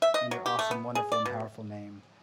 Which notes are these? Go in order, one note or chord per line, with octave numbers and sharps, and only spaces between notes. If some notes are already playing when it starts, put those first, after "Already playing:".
E5
D#5
F#3
G4
A3
B3
G#4
D5
B2